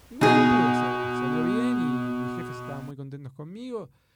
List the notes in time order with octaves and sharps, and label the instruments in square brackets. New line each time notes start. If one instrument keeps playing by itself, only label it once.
[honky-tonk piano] B2 [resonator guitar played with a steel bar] D#4 G#4